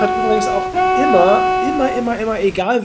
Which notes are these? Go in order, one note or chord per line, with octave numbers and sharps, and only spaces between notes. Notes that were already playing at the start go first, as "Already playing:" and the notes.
Already playing: F#4
F#4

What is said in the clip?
hat übrigens auch immer, immer, immer, immer, egal